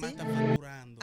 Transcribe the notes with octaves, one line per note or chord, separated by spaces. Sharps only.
C3 D#3 A3 A4